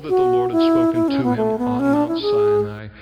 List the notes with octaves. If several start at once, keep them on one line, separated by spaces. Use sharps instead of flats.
F#4
E4
E4
C#4
B3
A3
B3
C#4
D4
E4
G#4